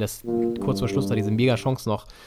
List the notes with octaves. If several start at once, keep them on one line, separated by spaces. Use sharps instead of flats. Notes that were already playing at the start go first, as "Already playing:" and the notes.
A#2
G2
G2